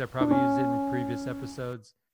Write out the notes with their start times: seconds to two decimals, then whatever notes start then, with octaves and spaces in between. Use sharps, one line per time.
0.20 D4
0.31 C#4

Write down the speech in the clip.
I probably used it in previous episodes.